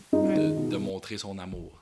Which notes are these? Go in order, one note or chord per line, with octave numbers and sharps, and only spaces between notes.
G2 D#4 F4
D#3 G#3
B2